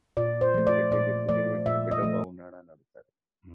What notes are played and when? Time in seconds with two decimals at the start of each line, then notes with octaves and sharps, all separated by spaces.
0.17 A#2 D5
0.41 C5
0.54 F3 A3
0.67 D5
0.91 A#2 D5
1.29 F3 A3 D5
1.66 A#2 E5
1.91 D#5
2.03 F3 A3